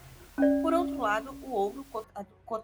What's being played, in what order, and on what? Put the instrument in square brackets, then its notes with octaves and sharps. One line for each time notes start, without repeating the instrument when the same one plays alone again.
[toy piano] C#4 D5